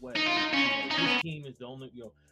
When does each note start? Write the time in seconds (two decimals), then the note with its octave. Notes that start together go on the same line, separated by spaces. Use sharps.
0.16 D#4
0.26 F4
0.37 D#4
0.53 C#4
0.91 D#4
0.99 C#4
1.06 B3